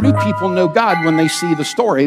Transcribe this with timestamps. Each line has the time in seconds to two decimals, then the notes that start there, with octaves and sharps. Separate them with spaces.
0.02 G#2 D#5
0.15 D#5 B5 F6
0.90 G5 G#5 D6 F#6 B6 C7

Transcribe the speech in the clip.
do people know God when they see the story